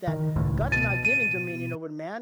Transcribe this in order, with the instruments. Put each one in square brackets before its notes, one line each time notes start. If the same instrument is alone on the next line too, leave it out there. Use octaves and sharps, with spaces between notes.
[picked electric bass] D#3
C#2 A2
[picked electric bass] B2 [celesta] A6 D#7
[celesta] D#7